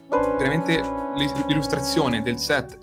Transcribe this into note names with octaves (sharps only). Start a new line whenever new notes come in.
C#4 D4 B4 C5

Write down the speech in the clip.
veramente l'illustrazione del set